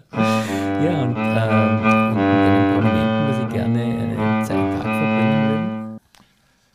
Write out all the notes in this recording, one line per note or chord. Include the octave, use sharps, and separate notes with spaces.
A2
G2
A2
A2
A2
G2
A2
A#2
A2
G2
A2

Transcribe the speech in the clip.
ja, und, ähm, und mit einem Prominenten, wo Sie gerne einen, einen Tag verbringen würden?